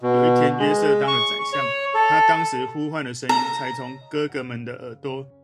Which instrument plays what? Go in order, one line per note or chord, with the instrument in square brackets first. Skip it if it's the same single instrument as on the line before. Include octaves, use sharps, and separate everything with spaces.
[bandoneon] B2
G#3
C#6
C#5
A4
[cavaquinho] A#5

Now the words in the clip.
有一天约瑟当了宰相，他当时呼唤的声音才从哥哥们的耳朵